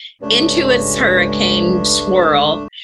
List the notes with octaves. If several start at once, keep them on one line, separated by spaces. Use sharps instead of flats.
G#1 C#2 G2 A3 C#4 D4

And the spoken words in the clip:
into its hurricane swirl